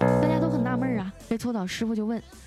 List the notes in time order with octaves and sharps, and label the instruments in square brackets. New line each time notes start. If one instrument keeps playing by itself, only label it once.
[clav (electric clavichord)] B1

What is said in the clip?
大家都很纳闷啊。这搓澡师傅就问